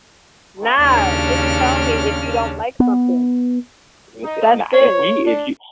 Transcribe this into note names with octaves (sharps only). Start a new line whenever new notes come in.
D#2 C#3 C#4 D4 F6
B3
D#4
C#5
D4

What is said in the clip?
Nah, just tell me if you don't like something. Listen, That's nah, it. If we, if you,